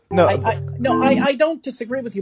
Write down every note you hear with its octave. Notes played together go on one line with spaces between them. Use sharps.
G2 G5
C#3
B3 E4 A4 C6 G6
F#3 G#3 B3 C4 C5